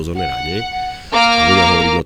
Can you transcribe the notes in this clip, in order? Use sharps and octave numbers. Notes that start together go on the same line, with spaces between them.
F#5
A#3 A#5 D6 F6